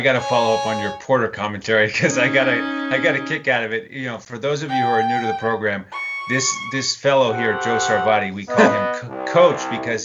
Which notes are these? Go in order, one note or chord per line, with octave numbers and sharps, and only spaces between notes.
C#5 G#5
C#4 D#4
G5
C#6
C4 F#4 G4 A4 F#5
B3 D#5
C2